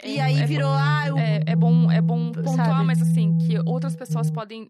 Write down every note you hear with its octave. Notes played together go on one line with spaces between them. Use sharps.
D3
D#3
E3
E3
D#3